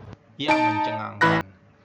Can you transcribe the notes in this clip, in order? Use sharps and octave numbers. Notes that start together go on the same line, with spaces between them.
D#4 A5 D7
A1 E3 B5 F#6 A#6